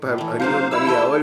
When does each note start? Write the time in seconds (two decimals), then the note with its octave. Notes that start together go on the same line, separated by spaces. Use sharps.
0.03 A2
0.18 E3 A3
0.40 F#3 A#3 D#4 C5 F5
0.71 E4 B4 F5 E6
0.87 A3 G#4 C5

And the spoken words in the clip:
para abrir un validador